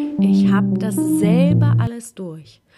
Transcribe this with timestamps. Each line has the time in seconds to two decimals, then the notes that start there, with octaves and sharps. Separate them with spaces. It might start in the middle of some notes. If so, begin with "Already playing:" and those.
Already playing: D4
0.18 G3
0.44 B2
0.71 F#3
0.97 D#4
1.23 F3
1.50 A#2